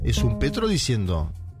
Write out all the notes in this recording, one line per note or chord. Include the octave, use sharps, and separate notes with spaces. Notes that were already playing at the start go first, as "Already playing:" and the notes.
Already playing: C#2
G#3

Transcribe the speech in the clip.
Es un Petro diciendo,